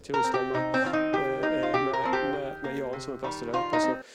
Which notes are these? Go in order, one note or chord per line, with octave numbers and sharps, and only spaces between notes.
A#4
C4
G4
C3 D#4
C4
D#3 C4 F4
D#4
D#3 G4
A#3 D#4
F4
C3 G4
A#4
F3 C4
G4
D#3
A#3
C3
D#3 G3
D#3 F4
D#4
C4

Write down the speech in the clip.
till Ryssland med Eh, eh, med, med, med Jan som är pastor där uppe. Så,